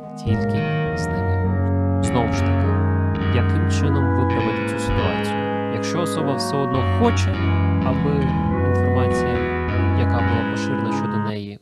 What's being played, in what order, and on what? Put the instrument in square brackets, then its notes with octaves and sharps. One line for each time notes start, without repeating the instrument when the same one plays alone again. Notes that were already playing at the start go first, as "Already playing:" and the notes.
Already playing: [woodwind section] D#3 G#3 B3
[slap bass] G#2 [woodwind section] B2 F#3 A#3 D#4 A#4
[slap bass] D#3
E2
F#2
[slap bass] F#2 [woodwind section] C#3 F#3 A#3 C#4
[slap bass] E2
F#2
[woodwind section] D#3 G#3 D#4 G#4
[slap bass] E2
F#2
[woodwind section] A#3 C#4 E4 B4
[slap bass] A#2
G#2
F#2
[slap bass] G#2 [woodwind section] G#3 C#4 G#4 B4
[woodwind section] F#3 A#3 D#4 F#4
[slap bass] F#2
F#2
[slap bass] F#2 [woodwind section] E3 G#3 C#4 E4
[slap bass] F#2
E2
C#3
B2
A#2
G#2
[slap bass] F#2 [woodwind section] G#3 B3 F#4 B4
[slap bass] E2
E2
[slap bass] F#2 [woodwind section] G#3 C#4 E4 B4
[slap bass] F#2
G#2
[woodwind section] C#3 G#3 D#4 G#4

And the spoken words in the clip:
тільки з ними. Знову ж таки, яким чином виправити цю ситуацію? Якщо особа все одно хоче, аби інформація, яка була поширена щодо неї,